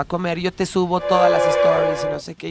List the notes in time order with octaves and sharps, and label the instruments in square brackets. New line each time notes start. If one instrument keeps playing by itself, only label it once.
[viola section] F4 B4 C5 D5 G#5